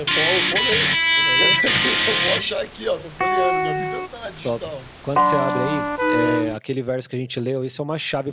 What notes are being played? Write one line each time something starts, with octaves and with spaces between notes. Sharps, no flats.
D4 F4
C#3 B5
F#2 D3
E4
G#2 F3
F#4
F#3 D4 D5 F#5 B5 C6
D#4 B4 A5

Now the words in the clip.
Eu vou ler. Você vai ler? Eu só vou achar aqui, ó. Tô folheando. Minha Bíblia não tá na digital. Top. Quando você abre aí, é, aquele verso que a gente leu, isso é uma chave